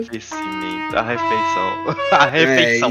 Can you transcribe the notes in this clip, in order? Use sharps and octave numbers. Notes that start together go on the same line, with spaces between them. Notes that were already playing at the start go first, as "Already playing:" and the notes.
D#4
E4
C#5